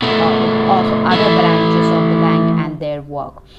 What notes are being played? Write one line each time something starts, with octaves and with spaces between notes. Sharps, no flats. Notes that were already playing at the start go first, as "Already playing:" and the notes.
B2 A3
E3 A3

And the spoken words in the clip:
uh, of other branches of the bank and their work,